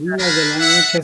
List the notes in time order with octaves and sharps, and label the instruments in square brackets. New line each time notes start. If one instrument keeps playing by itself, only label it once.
[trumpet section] D4 G#4 A#4 B4
E5 F#5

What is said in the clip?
las de la noche,